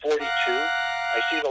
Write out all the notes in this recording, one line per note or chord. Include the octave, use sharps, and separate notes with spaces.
F5 F#5 A#5 D6 F#6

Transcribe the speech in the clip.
42. I see the